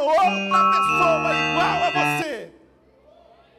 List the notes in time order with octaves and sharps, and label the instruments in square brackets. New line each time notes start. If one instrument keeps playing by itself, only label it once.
[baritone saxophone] G3 [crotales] D#7 F7
[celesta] C#6 E6
[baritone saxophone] D#2 [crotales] D#7 E7
[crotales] G6 B6 F7
[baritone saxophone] D3 [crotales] G#6 D#7 E7